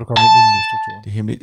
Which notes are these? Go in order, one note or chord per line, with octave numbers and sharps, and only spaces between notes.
A5